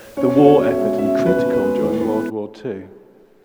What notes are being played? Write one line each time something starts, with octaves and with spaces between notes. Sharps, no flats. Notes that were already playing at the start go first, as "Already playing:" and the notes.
C#4 C#5
B2
C#5
B2
E5
G#3
C#4 E5
B2
B4
B2
B4
G#3
E3
B3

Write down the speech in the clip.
the war effort and critical during World War II.